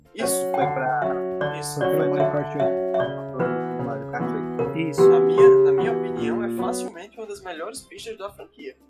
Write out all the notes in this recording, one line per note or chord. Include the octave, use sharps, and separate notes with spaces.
F#3 C#4 F#4
G5
D3 F#5
F#3 C#4 F#4 E5
D3 D5
F#3 C#4 F#4 D5
D3 E5
F#3 C#4 F#4 E5
E5
C#3 D5
E3 B3 F#4 B4
C#3
E3 B3 F#4
C#3 A#4
E3 B3 F#4 G4
C#3 G4
E3 B3 F#4
A#2
F#3 B3